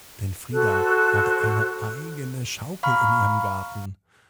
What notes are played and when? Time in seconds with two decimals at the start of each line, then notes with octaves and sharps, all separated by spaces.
0.52 F#4 A4 C5 F#6
2.83 F5 A#5 B5 C#6 F6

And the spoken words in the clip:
denn Frieda hat eine eigene Schaukel in ihrem Garten.